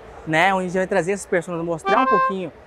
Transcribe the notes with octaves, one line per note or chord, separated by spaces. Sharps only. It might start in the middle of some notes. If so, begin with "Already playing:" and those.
G4
C4
C5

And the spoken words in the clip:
né? Onde a gente vai trazer essas pessoas, mostrar um pouquinho